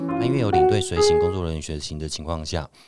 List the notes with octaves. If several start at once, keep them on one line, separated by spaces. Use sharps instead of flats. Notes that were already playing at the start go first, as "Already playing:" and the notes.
Already playing: E3 C#4
F4
F#4
G#4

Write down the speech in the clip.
那因为有领队随行、工作人员随行的情况下，